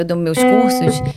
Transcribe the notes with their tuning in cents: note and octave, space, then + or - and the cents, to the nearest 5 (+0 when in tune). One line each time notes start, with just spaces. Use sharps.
B3 +40